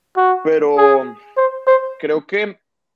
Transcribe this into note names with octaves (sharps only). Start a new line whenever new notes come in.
F#4
G#4
C5
C5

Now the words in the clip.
pero creo que